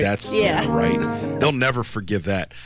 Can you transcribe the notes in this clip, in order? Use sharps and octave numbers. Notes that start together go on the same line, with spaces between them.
G#2 C4
D#3 G#3 D#4
C#2 A#3
C3 D#3 G#3
G#2
D#3 A#3 C#4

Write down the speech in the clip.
That's yeah. Yeah. right. They'll never forgive that.